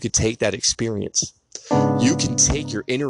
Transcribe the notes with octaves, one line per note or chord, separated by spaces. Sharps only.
G#2 C#3 B3 D4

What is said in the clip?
could take that experience, you can take your inner